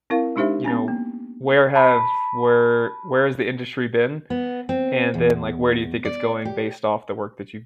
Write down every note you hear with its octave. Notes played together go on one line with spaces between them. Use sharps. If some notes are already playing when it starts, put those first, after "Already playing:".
C4 E4 A#4 F5
G#3 D4 D#4 G4 C5 E5
B3 C#4 G#5
A#3
A5 B5
B3
C4
E2
D5
G4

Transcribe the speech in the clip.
you know, where have where where has the industry been? And then like where do you think it's going based off the work that you've